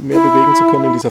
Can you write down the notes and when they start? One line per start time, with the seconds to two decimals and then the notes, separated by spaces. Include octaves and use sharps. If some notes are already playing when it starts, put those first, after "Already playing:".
0.13 E4